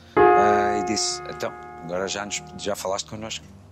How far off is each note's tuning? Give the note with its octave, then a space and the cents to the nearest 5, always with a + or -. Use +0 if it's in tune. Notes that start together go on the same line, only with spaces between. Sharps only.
F4 +45 G#4 +0